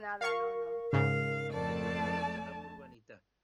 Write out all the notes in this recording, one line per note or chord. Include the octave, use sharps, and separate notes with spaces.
A#4 F5 C#6
G#2 C#3 F5
F2 A3 D5 A5